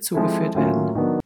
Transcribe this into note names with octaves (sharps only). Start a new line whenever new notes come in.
F3 G#3 C4 E4 A4
A2 F#3 A#3 C#4 F4
D#3 F#3 B3 D4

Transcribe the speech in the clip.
zugeführt werden.